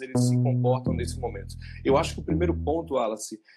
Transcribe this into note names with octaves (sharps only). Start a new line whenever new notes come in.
B2
E1
D1
E2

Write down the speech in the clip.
eles se comportam nesse momento? Eu acho que o primeiro ponto, Wallace,